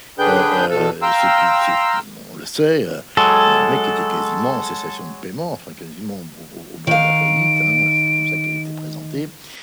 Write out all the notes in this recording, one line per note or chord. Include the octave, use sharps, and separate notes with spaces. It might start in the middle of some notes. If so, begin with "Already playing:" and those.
D3 D4 G#4 B4 G5 G6
E2 B2 A4
F5 G5 A#5 C6 E6
F#3 G#3 A4
D#3 F5 D7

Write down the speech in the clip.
Euh, euh, on le sait, une armée qui était quasiment en cessation de paiement, enfin quasiment au, bord de la faillite. Hein. c'est comme ça qu'elle était présentée.